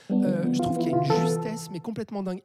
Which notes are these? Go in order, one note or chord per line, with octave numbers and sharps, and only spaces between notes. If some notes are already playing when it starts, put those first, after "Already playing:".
G3 B3 D4
D3
F3 B3
E3 F4
B3 E4
C3 F4
E3 B3 A4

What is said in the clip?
euh, je trouve qu'il y a une justesse, mais complètement dingue.